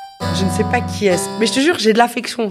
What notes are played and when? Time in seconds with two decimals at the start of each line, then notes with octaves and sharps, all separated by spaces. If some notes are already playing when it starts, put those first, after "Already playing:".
Already playing: G5
0.20 F#2 E3 B3 D4
1.10 C3 G3 D4